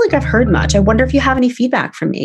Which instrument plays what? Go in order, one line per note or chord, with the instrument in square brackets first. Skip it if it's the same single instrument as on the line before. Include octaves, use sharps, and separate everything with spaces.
[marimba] D2 C3 D#3
D2 C3 D#3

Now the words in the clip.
like I've heard much. I wonder if you have any feedback from me.